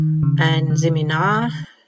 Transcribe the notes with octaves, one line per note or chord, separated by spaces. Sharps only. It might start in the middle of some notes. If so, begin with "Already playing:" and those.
Already playing: D#3
C#3
D#3